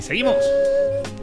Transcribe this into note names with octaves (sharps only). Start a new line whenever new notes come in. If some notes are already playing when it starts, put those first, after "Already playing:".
C#5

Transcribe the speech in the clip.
Seguimos.